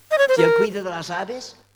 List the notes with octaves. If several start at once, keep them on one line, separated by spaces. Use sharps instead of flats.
D#5
C#5
C5
A#4